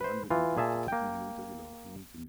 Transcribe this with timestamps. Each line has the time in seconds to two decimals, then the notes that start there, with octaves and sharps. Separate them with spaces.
0.01 B4 C5
0.30 E3 F4
0.57 A#2 G#4 E5 A5
0.88 A#3 G5